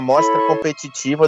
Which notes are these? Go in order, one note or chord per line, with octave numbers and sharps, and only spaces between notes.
E4 A4 C#5 B5